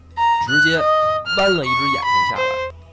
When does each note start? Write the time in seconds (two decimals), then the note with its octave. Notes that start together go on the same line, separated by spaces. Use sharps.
0.18 A#5
0.49 F#6
0.80 D#5
1.27 F6
1.64 C#6
2.05 B5
2.37 C5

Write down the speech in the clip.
直接剜了一只眼睛下来，